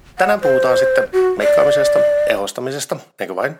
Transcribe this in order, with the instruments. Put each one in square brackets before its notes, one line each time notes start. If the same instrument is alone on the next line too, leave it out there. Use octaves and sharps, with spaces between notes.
[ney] F#5
C5
F#4
D5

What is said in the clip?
tänään puhutaan sitten meikkaamisesta, ehostamisesta, eikö vain?